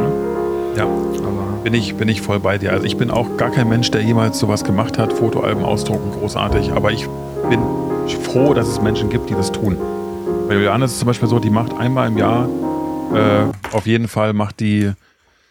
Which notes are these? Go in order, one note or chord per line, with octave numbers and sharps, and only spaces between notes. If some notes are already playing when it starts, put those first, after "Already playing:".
Already playing: C#2 C#3 F3 F4 G#4
A#4
F4 G#4
C#2 C#3 F3 G4 A#4
G2 D#3
G2 D#3 F4 G#4
G4
G#4
D#4 G4
F2 D#3 C4
D#4
C#4
F2 D#3 C#4
G4
F4 G#4
C#2 C#3 F3
C#2 C#3 F3
G#4
F2 C#3 F3 D#4 G4
F4 G#4
F2 C#3 F3 G4 A#4
D#4
F4
G4
F4 G#4
G2 F3 G4 A#4
F4 G#4
G2 F3 F4 G#4
F2 D#3 D#4 G4
D#4 G4
F2 D#3 C#4 F4
C4 D#4
F2 C#3 F3 C#4
C4
C#4